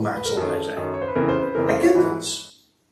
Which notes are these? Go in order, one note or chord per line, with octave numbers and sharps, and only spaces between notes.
B4
A#4
F#2 D#3 A4
F#2 D#3
C#5
C5
B4
F2 C#3 E3 A#4
C5
B4
F2 C#3 E3 A#4
C5
C#5
G#2 E3